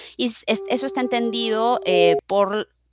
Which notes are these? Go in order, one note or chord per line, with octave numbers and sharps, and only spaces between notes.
G4
G#4 F5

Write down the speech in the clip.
y eso está entendido eh, por